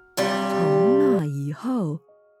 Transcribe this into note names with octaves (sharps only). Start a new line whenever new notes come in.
G2 C3 G3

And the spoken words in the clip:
从那以后，